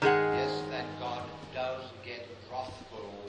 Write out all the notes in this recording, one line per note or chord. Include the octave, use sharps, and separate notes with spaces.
D#3 G#3 G#4 F#5